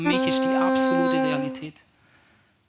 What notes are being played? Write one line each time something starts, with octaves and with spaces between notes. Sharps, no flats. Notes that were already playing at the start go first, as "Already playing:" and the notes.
D4
C4